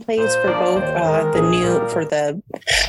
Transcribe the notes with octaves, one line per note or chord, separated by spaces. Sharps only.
A#2 C5
F3 A#3 D4 D5
D#2 C5
D#3 G#3 A#4
A#1 G#4
A#2 G3 A#4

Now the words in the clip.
place for both uh the new for the